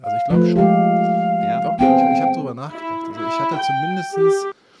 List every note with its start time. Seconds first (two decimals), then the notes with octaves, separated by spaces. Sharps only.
0.04 F5
0.30 F3 A3 B4
0.56 G#3 G4 F5
1.79 B3 C4 G#4 F5 G5
2.69 E4
3.13 E4
3.55 G5
4.13 G4